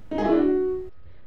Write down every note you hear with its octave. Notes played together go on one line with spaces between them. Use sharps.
D#4
G#4
E4
D4
F#4